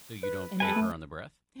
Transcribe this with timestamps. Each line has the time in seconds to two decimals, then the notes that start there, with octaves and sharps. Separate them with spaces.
0.23 B4
0.60 A4 B4 G#5 A5
0.76 A3